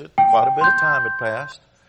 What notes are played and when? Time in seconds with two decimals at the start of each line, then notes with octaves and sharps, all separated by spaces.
0.18 G5
0.61 C6 G6